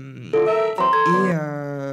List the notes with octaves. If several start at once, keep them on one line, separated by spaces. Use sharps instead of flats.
D3 E4 F4 A4
A#4 E5
E3 F#3 C4 A#5 C6
A4 G#6
D3 F#3 B3